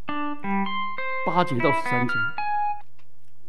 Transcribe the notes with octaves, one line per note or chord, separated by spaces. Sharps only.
D4
G3
C6
C5
E4
B3
F6
G#5